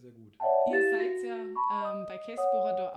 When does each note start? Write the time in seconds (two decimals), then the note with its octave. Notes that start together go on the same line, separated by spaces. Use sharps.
0.40 C#5 D5 E5 F#5 G5 A5
0.70 E4 G4 F5 A6 E7
0.98 F#4 A#6
1.55 A5 B5 C#6
1.81 D#5 D#6
2.37 C#5 F#5 D#6